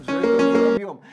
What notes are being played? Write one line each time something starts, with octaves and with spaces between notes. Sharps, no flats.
C#4
A#3
C#4
A#3